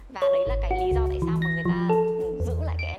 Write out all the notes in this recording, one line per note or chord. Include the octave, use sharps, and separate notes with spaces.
C#5
G#1
F#4
C#2
E3
A#6
F3
A4
E2
D7